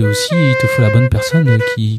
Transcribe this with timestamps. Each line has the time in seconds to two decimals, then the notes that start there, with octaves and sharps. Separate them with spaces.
0.01 B4
0.29 D#5
0.33 C5
1.16 C5
1.30 B4
1.45 B4
1.59 B4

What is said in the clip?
aussi il te faut la bonne personne qui,